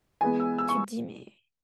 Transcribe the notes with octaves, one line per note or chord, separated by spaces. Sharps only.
E3 G#3 B3 G#5
E6
E6
C#6